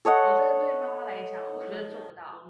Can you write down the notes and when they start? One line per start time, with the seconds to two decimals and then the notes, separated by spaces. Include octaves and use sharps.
0.05 A4 C#5 D#5 F#5